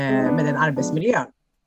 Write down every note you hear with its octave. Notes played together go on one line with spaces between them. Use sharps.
G#3 C4
D#4
B3 D4
F3 G#3 B3 D4